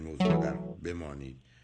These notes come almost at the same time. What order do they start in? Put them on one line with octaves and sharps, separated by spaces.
F#3 A3 E3